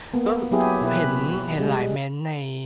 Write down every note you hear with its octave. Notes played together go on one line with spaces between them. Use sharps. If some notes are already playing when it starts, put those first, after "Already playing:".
A#3 B3
F#3 B3 E4 G4 G#4
B2 E4 B4
G3 G#3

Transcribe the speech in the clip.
ก็เห็นเห็นหลายเมนใน